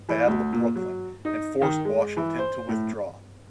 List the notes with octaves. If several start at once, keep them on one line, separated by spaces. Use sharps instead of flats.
E3
D2
A#2
F#3
D#4
D#3
G#3
E3
C5
A2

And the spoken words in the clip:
Battle of Brooklyn and forced Washington to withdraw.